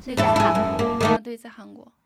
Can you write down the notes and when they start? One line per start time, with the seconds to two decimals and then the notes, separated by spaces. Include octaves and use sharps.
0.17 E2 E4 A4
0.36 E4 G#4
0.55 F#2
0.79 A#3
1.01 D#3 A3 A#3